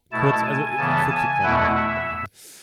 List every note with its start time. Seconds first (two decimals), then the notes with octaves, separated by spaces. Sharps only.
0.12 B2 A3 E4 A5
0.45 G#5
0.77 C#3 E3 B3 A5
1.10 G#5
1.43 E2 B2 A3 E4 F#5
1.76 E5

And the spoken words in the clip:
Kurz, also äh, Ja. vor Quickborn irgendwo so da die Ecke.